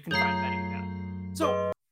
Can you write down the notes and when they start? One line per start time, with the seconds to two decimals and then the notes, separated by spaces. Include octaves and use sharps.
0.11 F#2 A3 F4 G#4 C#5 A#5 G6 C7
1.42 G#4 B4 D#5 C6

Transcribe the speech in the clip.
can find betting value. So